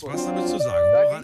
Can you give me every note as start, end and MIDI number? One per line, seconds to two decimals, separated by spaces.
0.14 0.55 53
0.14 0.55 54
0.14 0.55 60
0.14 0.55 62
0.14 0.55 65
0.60 1.10 74